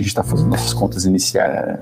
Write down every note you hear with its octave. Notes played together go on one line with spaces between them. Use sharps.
A#1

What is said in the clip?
A gente está fazendo nossas contas iniciais,